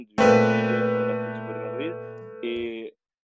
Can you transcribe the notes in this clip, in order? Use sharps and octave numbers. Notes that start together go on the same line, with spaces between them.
A#2 A3 C4 B4